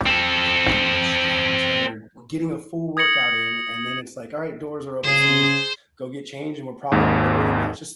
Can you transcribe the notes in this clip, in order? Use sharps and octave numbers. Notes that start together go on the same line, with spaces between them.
C4 A4
D#6 G#6 A#6 C#7 F#7
C#3 G#4 C5
G#1 D#2 G#2